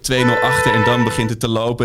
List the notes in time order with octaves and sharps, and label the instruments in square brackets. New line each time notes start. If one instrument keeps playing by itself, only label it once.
[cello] A4 B4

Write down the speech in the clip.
2-0 achter en dan begint het te lopen.